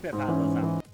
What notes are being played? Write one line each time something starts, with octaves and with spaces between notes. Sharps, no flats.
G#2
E3 C#4
G#2
E3 C#4